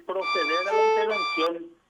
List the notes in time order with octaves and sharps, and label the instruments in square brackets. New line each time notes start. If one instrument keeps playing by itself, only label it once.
[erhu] D6
A4
D6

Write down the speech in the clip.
proceder a la intervención,